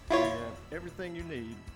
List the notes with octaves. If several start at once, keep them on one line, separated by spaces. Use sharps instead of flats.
E4 F4 C#5